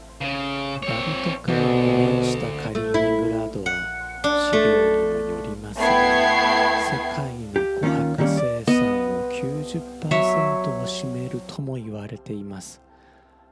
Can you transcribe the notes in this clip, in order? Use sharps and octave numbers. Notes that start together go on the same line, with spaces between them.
C#3
C4 C#5
D2 B2
A3
E4
F#5
D4
A3
A3 B3 E4 G5 G#6 C7
G4
D#3 A#3 C#4 F4
D#3 E3 G3 A3 A#3 C#4
D5
B3 D#5
F#3 C#5 E5